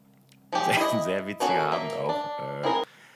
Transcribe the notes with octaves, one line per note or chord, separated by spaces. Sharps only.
F3 G#3 G4
E4 D#5
A#3 C#4 F#4 G#4 A4
A#3 E5
D4
C4 E4 G#4 A#4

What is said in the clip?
sehr, ein sehr witziger Abend auch. Äh,